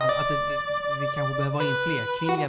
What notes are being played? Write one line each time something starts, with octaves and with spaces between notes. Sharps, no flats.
D#5
D5
B4
F#4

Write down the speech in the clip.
Att, vi kanske behöver ha in fler kvinnliga